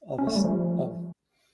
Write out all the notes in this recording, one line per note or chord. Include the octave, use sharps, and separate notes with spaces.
C#4
A3
G3
F3